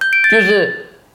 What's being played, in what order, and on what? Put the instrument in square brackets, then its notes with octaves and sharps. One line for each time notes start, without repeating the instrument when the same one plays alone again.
[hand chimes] G6
D7
A6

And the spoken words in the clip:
就是